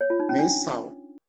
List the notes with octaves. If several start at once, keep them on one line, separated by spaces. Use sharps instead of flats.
C#5
F4
D#4
C#4
D4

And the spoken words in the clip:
mensal.